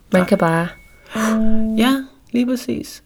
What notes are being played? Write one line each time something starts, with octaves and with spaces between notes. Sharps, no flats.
C#7
A3